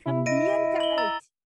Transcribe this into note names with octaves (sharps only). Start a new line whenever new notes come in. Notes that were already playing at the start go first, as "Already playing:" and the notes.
C3 E4
E4 D#5 A#6 D7 D#7
F#7 G7
A#5 E6 A6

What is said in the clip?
gemeente uit